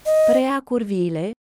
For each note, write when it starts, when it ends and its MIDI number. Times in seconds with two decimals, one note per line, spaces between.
0.06 0.37 75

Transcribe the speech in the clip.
prea curviile,